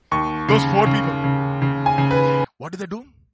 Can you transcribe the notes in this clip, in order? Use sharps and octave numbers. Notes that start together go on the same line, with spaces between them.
D#2 C#6
C#3
C#3
C#3
C#3
G#5
C#3
B4